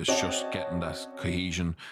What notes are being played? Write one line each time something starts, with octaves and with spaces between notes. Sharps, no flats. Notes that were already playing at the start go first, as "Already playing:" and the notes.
C4 C#4 F#4 D5 D#5 A5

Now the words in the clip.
It's just getting that cohesion.